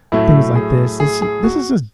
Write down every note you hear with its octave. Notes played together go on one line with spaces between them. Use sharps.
A2 F#3 A3 E4
G#4
G#4
G#4
F#4